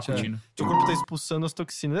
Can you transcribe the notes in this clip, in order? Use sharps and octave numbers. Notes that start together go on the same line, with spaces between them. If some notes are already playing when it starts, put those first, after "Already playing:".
C#3 F3 B3 B5
A#5
B5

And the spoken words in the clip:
é. curtindo. Seu corpo tá expulsando as toxinas.